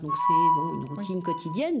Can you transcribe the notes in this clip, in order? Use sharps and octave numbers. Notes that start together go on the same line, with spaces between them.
C#6
B5
B5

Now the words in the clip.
Donc c'est bon, une routine quotidienne.